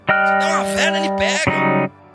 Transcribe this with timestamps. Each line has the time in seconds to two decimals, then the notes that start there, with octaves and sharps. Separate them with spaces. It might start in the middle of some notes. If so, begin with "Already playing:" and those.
0.09 G3 D#5 G5 F6 F#6
1.47 C#3 F#3 G3 D#4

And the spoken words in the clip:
Se der uma vela, ele pega.